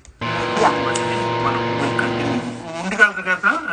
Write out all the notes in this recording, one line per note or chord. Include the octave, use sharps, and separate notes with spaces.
A#2 E3